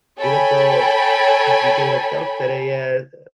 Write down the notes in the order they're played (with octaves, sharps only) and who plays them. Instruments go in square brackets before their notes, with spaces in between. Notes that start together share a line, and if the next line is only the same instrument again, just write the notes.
[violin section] A4 C#5 G5 G#5 B5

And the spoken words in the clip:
Bude to DK Metcalf, který je eh,